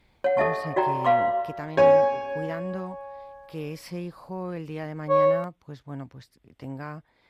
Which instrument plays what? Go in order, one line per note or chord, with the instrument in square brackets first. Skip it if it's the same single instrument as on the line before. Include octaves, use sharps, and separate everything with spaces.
[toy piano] C#5 F#5
A4 D#5 E5 A5 C#6
F#4 D5 G5 A#5
B4 F5 C6 D6
[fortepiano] C#5 G#5
[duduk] C#5